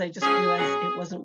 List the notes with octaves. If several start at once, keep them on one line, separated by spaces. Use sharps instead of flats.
F3 G#3 C#4 G#4
B2 F#3 C#4 G#4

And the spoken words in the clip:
I just realized it wasn't